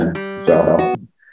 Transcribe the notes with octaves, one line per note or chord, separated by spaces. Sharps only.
G3
B3
F#4